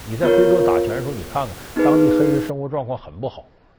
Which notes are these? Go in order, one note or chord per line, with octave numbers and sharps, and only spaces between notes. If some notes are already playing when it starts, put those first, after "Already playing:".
B3 F4 A#4 C#5
B3 D#4 G#4 B4